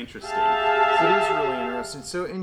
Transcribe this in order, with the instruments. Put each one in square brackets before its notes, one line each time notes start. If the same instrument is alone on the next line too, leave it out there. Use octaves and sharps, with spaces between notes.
[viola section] G4 G#4 E5 F5 A5